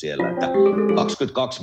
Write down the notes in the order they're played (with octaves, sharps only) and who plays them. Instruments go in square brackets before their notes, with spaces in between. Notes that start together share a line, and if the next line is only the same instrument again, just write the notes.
[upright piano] F3 [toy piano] F4
[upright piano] C4
[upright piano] G#3 [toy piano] G4
[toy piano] G#4
[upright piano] G#3
[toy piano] A4
[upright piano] F3 [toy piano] G#4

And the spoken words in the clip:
siellä, että 22